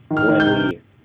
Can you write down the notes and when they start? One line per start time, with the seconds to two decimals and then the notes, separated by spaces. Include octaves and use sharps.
0.11 D#3
0.17 F6
0.29 D#3
0.40 G6
0.46 C3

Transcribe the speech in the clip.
when we